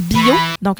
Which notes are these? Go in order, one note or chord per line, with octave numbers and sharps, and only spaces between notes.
E3 B5
C#6
B5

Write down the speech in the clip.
bio. Donc,